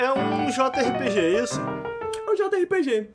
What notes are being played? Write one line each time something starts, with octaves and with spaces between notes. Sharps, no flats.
A2 G3 F#5
G5
F#5
G5
A#2 F#3 F#5
D#5
D5
D#5
D5
C3 D#3 G3 C5
A#4
A#4
A4